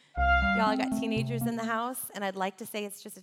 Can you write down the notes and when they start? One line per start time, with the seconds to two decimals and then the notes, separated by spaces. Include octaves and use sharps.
0.17 C2 F5
0.42 G3
0.66 C4
0.92 A3
1.16 C3
1.41 A#3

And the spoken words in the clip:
Y'all, I got teenagers in the house, and I'd like to say it's just a